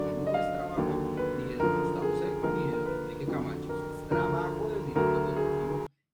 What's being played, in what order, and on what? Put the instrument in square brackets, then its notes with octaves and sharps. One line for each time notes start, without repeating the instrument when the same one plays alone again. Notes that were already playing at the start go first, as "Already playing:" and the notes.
Already playing: [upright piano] F#2 D3 F#3 D5
D#5
F5
D#2 D3 F#3
B4
F#2 D3 F3 A#4
G#4
D#2 D3 F3 A#4
A#4
B4
F2 D3 F#3
A#4
D2 D3 F3 A#4
D2 D3 F#3 A#4
G#4